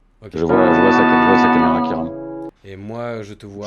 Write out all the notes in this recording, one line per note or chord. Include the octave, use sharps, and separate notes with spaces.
C#3 E3 B3 D#4 F#4 A5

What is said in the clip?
Je, vois, je, vois sa, je vois sa caméra qui rame. Et moi, je te vois.